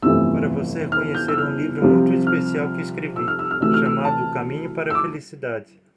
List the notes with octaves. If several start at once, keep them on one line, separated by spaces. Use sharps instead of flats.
G1 F2 C3 E3 A3 E6
F6
G6
E6
F6
C2 C3 F3
F6
E6
F6
E6
F6
D2 C3 E3 A3 E6
F6
E6
A5
E6
D6